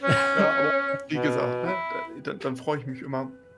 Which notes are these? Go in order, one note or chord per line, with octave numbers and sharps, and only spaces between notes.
C#4
B2
E4